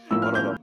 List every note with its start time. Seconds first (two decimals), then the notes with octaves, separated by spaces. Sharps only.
0.11 A2 F3 A#3 E6
0.22 F6
0.35 G6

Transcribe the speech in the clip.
あらら。